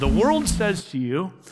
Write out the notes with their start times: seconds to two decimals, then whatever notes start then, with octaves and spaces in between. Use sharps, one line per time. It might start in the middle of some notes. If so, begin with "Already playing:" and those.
0.05 A3
0.48 F3